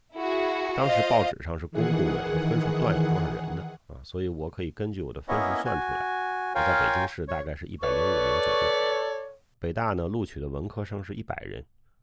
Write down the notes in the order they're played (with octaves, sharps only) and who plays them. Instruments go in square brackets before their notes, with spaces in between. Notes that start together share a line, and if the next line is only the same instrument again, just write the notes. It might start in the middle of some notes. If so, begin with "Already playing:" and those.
[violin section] E4 F#4 G#4
F4 C5 D#5 F5
[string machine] D#3 E3 G#4 F#5
[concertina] A#3 B3 C#4 E4 C#5 D#5
F#4 G#5
F4 A#4 C#5 F5 G5 G#5
C#5
[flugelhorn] A4 [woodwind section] B4 C#6 [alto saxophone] C#5 [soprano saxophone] D5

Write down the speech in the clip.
当时报纸上是公布每个分数段有多少人的。啊，所以我可以根据我的分数算出来，我在北京市大概是一百零五名左右。北大呢录取的文科生是一百人，